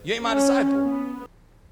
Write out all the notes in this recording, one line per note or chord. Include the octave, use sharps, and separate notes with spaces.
C#4
B3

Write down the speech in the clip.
You ain't my disciple.